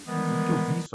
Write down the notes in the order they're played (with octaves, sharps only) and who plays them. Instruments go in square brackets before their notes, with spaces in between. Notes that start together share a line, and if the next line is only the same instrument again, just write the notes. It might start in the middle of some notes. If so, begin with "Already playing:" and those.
[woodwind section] D#3 E3 G3 G#3 B3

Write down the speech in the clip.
inclusive, que eu vi isso